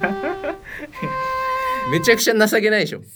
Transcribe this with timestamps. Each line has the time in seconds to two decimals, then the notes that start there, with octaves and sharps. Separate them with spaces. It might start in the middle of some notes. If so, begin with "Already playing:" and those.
Already playing: G4
1.00 C5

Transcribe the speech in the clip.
めちゃくちゃ情けないでしょ。